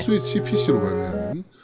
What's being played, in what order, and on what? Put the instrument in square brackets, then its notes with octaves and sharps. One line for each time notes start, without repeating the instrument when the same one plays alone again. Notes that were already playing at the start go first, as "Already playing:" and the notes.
Already playing: [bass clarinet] B2
[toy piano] G#4
D#5
C#4
G#4
[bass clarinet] F#3 [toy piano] G#4
[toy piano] C#4
[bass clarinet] F#3
[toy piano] F#5
[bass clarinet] G#3 [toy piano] B4